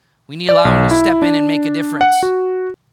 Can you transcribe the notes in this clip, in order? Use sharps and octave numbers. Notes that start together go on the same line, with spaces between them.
D5
B1
E4
D4
F#5
F#4